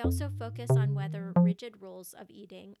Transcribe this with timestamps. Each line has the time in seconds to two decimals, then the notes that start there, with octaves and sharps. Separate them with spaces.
0.04 F2
0.21 G2
0.38 G#2
0.54 A#2
0.70 C3
0.86 C#3
1.04 D#3
1.19 F3
1.36 F3